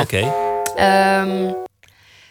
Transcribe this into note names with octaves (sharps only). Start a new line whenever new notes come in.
G#4 C5 F5 A5
F#4 B4 D5 F#5
F#4 B4 D5 F#5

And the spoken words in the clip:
oké. Ehm,